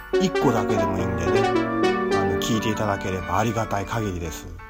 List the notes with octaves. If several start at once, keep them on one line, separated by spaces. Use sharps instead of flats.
C#4 F#4
G4
A#3
F#4
F#4 G4
E4
A#2
C#4 F#4
G4
F#4
A#3 E4
G3 F#4
D3 G4